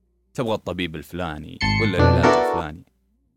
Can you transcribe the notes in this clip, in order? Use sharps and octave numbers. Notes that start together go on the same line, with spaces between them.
G#1 A5 C6 C#7
F2 B2 D4
B3 D4 E4 F#4 A4 A#4